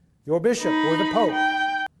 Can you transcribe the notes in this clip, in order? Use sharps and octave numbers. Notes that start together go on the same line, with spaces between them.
D#4 B5
G5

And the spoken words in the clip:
your bishop, or the pope,